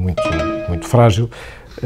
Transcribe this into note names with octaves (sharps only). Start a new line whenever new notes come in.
D#5
D#4
E4
D#5